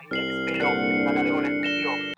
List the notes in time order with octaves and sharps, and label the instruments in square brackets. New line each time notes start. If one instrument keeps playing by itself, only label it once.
[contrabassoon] C2 [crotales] F6 C7 F#7
[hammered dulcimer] G2 A#2 D3 [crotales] F#6 C7 C#7
[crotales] A#6 E7 G7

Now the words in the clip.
y la expeló, la largó, la escupió.